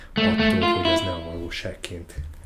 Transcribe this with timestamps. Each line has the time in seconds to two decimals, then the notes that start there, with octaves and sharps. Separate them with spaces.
0.17 A3
0.39 A3
0.63 F4
0.85 E4